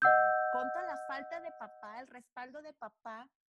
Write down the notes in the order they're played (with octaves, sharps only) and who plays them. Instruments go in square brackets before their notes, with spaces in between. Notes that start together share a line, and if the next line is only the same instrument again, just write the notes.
[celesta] D#5 F#5 E6 G6